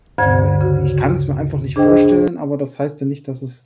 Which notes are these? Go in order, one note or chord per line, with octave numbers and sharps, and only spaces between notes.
D2 G2 D3 C5 G#6
C#3 F#4
D4 G#4 C5 D#5 G5